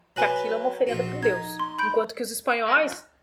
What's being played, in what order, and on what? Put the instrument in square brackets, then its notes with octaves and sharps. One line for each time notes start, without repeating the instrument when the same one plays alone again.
[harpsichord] F#3 B4 [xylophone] G#5 F#6 F#7
[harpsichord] A#1 F4 F#4
[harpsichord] D#4 [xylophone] G#6
[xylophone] C6
B5 G6 D7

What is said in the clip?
que aquilo é uma oferenda para um deus. Enquanto que os espanhóis